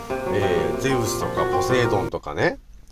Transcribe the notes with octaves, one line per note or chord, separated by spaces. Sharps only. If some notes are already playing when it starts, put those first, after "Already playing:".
Already playing: A#3
C3
F#3
C3
A#3
C3
C4
A#2
F3
F#4
C4
A#2
A#4